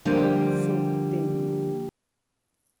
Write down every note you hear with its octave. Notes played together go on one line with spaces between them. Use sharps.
D3 F3 G3 A#3 G4